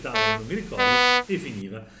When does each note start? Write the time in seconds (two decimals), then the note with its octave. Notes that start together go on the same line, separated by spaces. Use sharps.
0.14 A3
0.79 B3